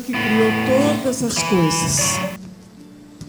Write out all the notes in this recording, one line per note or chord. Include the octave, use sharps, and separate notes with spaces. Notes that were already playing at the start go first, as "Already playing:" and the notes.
A2 B3
E3
F#3 D4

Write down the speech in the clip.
que criou todas as coisas.